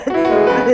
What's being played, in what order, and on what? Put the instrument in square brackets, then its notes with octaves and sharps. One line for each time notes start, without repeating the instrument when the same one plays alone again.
[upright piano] F#4
[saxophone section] E3 [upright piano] E4
[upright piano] F#4
[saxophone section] G#3
[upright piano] G#4
[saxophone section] C#3 [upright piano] B4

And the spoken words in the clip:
嗯，